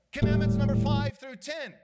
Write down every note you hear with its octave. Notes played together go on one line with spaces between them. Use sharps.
D#1 A2 G3